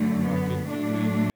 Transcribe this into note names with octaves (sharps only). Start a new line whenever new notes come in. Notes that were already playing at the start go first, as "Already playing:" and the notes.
Already playing: F#2 D3 F#3 A3
B3
A2 F#3 A3 D4